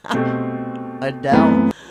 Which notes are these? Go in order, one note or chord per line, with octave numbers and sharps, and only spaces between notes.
B2 A3 C4 G4 C5
F#2 E3 A3 B3 C4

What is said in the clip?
Adele.